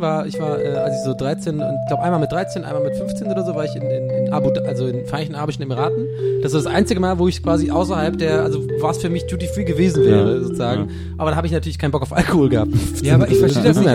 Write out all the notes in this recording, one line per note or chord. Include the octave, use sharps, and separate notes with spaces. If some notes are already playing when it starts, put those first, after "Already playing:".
Already playing: G3
B2 B4
A4
B4
G3 E5
G3
B2 E5
F5
B2
E5
B2 D5
C5
G3
D5
B2 E5
D5
B2
C5
G3 C5
C5
B2
B4
G3 B4
B2
B2 A4
B2 G4
E2 F4
E2
E2 D4
E4
G3
F4
B2 G4
B2 A4
E2 B4
C5
B2
B4
A4
F3 G4
F4
F3
E4
E2
E2
D3
D3
E4
E2 D4
E4
E2
F4
G3 G4